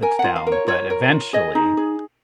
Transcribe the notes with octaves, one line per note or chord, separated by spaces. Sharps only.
A#4 G#5
F#5
F4
F5
A#4
C#5
F4 C#5
A#4
F4
G#4 D#5
D#4
G#4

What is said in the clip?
it's down. But eventually,